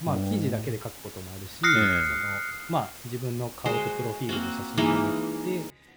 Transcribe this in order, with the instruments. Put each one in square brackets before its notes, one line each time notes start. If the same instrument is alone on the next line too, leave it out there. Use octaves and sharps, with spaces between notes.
[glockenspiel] D#6 F6 F#6 A#6 C7 C#7
[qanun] G#3 F#4 C5
A#3 C4 F#4
E3 G#3 A#3 D#4